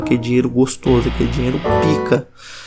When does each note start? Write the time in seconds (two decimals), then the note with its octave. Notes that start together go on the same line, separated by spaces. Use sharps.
0.02 F2 D#4
0.86 A#1 E3 F3 B3
1.64 G2 D3 A3 F#4 A4 B4 D5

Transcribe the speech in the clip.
Aquele dinheiro gostoso, aquele dinheiro pica